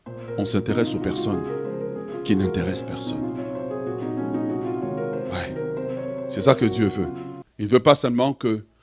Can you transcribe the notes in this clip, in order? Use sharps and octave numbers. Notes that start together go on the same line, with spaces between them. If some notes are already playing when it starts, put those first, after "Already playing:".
A#2 C5
A#4
F#3
C#3 D#4
F4
G#3 F#4
F4
C#3 G#4
A#4
F3 G#3 C5
A#4
C#3 G#4
F4
F3 G#3 F#4
A#4
A#2 C5
C#4
F#3 C#4
D#4
C3 F4
C#5
F#3 C5
G#4
A#2 F#4
D#4
F3 G#3 C#4
D#4
C3 F#4
F4
D#3 G#3 C#5
A#4
C3 C5
C5
D#3 F#3
A#4
C3 C5
C#5
F#3
C5
C3 A#4
F#4
F#3
F#4
C#3 F4